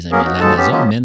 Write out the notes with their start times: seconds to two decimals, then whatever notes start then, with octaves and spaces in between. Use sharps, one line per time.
0.12 F#3 A#3 B3 C#4 G#4 A#4
0.24 D#4 F#4
0.40 D#2 B2 G#3 D#4 A4 A5
0.57 B3 C#4 G4
0.71 F3 F#3 G#3 A#3 B3 C#4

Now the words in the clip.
la NASA mène